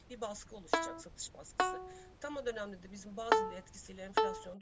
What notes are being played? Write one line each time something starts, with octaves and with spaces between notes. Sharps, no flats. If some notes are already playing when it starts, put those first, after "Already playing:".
E4
F#4
A4
A4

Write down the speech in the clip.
bir baskı oluşacak, satış baskısı. Tam o dönemde de bizim bazılı etkisiyle enflasyon